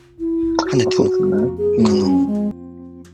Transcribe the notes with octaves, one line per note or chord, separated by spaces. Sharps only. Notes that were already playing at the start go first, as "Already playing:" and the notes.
E4
F#4
G#4
F#4
C#4
G#3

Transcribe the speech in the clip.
跳ねてるそうですね。うん。